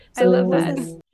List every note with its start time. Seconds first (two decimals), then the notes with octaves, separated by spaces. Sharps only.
0.23 F#3
0.52 E3